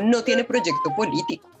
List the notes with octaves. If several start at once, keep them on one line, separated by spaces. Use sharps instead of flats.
C5
A#5
C6
G5
A#5